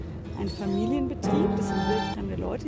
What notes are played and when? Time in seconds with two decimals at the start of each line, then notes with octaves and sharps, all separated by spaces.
0.57 F4
1.24 F2 D#3 E3 G3 A#3 G#4
1.63 F#3 G5 A5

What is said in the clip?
ein Familienbetrieb. Das sind wildfremde Leute.